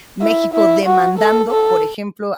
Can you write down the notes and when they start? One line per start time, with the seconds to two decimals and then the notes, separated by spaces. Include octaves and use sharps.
0.21 E4
0.54 E4
0.85 F#4
1.18 A4
1.51 A4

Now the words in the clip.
México demandando, por ejemplo,